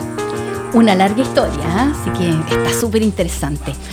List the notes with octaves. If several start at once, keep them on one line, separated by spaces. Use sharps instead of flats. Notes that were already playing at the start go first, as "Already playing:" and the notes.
Already playing: A#2 D#4
G#4
A#2
G4
A#2
A#2
A#2
A#2
A#2 A#4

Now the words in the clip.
Una larga historia, ¿ah? así que está súper interesante.